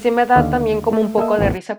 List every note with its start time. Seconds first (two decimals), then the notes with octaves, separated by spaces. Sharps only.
0.36 D#2 D3 F5
0.93 A3
1.18 A#3 A4 D#5 E5
1.41 A1 E2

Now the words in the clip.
se me da también como un poco de risa